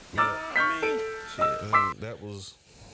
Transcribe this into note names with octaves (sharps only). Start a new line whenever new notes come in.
A#5 D6 E6 F6 A6
C#6 F6 G6 B6
A4 D7
D#5 E6
C6 D6 E6 B6